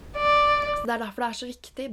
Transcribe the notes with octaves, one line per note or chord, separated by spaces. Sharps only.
D5